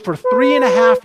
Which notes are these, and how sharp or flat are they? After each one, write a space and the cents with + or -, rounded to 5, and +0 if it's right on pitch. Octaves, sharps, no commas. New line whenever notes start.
B4 +35